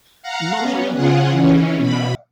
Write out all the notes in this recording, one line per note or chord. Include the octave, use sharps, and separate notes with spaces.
F5 F#5 A#5
B3 C#4
C#3 F4 G#4 F#5
E3 C#4
B2 B5